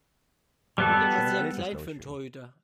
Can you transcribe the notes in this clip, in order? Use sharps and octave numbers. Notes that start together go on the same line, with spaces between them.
G3 B3 A4